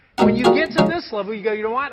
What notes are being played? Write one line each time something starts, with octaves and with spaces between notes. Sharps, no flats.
C2 G#2 B2 D#4 F#5
G3 A#3 F4 F#4 G#4
C#3 F3 G#3 C#4 D#4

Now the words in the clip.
When you get to this level, you go, you know what?